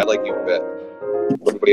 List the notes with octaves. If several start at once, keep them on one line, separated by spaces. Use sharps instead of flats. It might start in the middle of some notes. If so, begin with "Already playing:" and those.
Already playing: D#4 F#4
C5 D#5
A#4 C#5
G#4 C5
F4 G#4